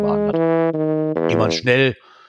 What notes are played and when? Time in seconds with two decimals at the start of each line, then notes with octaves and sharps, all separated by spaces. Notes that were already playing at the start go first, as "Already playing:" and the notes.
Already playing: G#3
0.33 E3
0.74 D#3
1.15 E2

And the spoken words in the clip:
waren das. Die man schnell